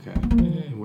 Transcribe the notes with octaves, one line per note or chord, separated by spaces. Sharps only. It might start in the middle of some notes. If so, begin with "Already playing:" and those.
C4
B3
A#3
F3